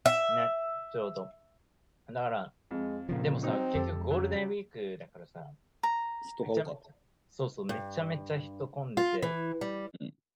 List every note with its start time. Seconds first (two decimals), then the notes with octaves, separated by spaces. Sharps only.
0.06 E5
2.71 F2 G#3
3.09 A#2 C#3 F3 A#3
3.43 F#3 C4 D#4
3.75 F2 G4 A4
4.10 C#3 F#3
5.83 A#5
7.69 G2
8.97 F4
9.22 E3
9.61 G3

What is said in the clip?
ね、ちょうど。だから、でもさ、結局ゴールデンウィークだからさ、人が多かっめちゃめちゃそうそう、めちゃめちゃ人混んでて、うん